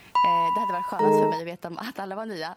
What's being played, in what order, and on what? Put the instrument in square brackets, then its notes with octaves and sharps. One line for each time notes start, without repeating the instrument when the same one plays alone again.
[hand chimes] B5
[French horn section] D#3 G#3 A4 [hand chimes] A#5